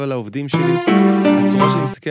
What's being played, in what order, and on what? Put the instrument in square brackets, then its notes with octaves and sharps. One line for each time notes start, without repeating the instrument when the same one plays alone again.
[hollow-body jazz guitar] E3 [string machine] F4
[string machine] G3 [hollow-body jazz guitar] A3 E4 F#4
[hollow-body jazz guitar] A#2 D4
C3 B5 C6